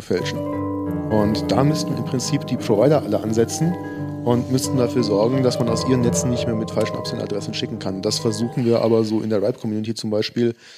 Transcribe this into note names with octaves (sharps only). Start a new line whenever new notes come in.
G2 D3 B4
D5
C5
G2 D3 B4
F2 D#3
G#4
F2 D#3 B4
D4
D#4
G#2 D#3 G3
G#3
B3
G#2 D#3 G#3
G3
B3
G#2 D#3 G#3
F4
D4
G#2 D#3 D#4
G2 D#3 F4
G2 D#3 F4
F4
G4
G2 D3 G#4
B4
G#4
G2 D3
G2 D3
G2 D3 B4
D5
D5
G#2 D#3 C5
G#2 D#3 D5
D#5
D5
F2 D#3 C5
B4
B4
F2 D#3 D5
D5
D#5
G#2 D#3 D5
C5
G#2 D#3 D#5
C5
B4
G#2 D#3 G#4
G#2 D#3
G#2 D#3
G#2 D#3 C5
B4
G#4
D#3 G4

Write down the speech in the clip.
fälschen. Und da müssten im Prinzip die Provider alle ansetzen und müssten dafür sorgen, dass man aus ihren Netzen nicht mehr mit falschen Absenderadressen schicken kann. Das versuchen wir aber so in der RIPE-Community zum Beispiel